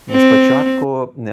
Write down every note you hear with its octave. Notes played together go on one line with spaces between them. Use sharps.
C4